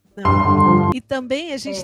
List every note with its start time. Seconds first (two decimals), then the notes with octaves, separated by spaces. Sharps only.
0.25 G2 C6
0.45 D3
0.66 F3